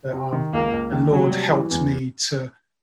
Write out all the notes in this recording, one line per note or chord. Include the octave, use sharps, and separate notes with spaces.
C3
D#3
C#2 A#3
C#2
D#3
C3 F#3
G3
E3
E2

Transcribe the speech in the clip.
That um, the Lord helped me to